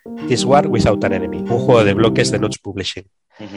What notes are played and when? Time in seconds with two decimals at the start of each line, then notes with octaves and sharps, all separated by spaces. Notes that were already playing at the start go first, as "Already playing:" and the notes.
0.06 A#3
0.22 D#3
0.37 G3
0.53 G3
0.69 D#3
0.86 D#3
1.02 A#3
1.18 D#2
1.35 G3
1.50 C3
1.66 D#3
1.82 G3
1.98 C2
2.14 C3
2.30 G3